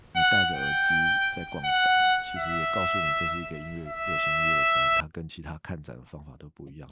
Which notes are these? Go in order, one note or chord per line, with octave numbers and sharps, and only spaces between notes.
F#5
G5
F#5
E5
E5